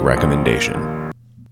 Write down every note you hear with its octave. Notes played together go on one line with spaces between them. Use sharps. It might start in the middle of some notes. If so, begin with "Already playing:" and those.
Already playing: F3
A#1
A#3
D#2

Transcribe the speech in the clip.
recommendation.